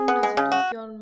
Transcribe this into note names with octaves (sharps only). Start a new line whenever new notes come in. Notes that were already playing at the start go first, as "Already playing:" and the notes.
Already playing: G#4
B3
G#3
C#3
F#4